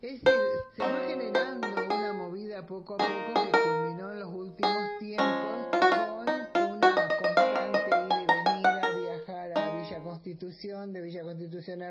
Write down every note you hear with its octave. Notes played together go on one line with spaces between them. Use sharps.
C5
F#3 C4 D#4
C5
A#4
A#4
G#4
D#3 A#3 D#4 G#4
G#4
A#4
G#4
F3 G#3 C#4
F4
F#4
F4
D#4
F4
F#4
D#5
D#5
D#5
D#3 G#3 C4 F5
F5
D#5
F5
G#5
A#5
G#5
F#5
A#4
G#3 D#4